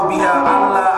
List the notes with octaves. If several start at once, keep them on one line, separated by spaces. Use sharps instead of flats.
D#4
E4
C#4
B3 D#4
C#4